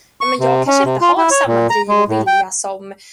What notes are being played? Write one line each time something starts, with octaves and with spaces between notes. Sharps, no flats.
C#6
C3
C#4
C3
F4
E4
C#5
A#2
A#5
G#3
A2
G5